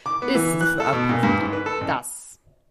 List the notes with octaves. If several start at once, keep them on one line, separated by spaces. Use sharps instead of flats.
D6
B3
E3
F#6
A4
B2
A#2
G2
G#2
B4
A4
A1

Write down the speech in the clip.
ist, Du bist eine Art Profi. dass